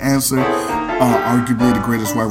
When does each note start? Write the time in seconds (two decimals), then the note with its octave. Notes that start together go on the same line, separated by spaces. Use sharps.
0.37 B3 C4 E4 G#4 A4 C#5
0.68 D#3 A#3
0.88 F4 A4 E5 A5
1.08 B1 G4
1.59 G#1 B2 B4 D5 G#5 F6
2.05 D4 B5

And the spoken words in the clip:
answer. Uh, arguably the greatest wide